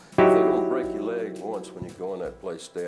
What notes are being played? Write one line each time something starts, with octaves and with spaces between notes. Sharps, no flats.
F#3 D#4 E4 F#4 G4